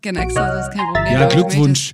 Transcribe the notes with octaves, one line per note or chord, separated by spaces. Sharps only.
A#1 F#4 D7
C2 C#5 D#5 F#5 F6 F#6
G#5 A#5 C6
G1 E5 A#5 A6 B6
A#4 C#5 F5 G5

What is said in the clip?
gerne extra, so ist kein Problem. Ja, aber Glückwunsch.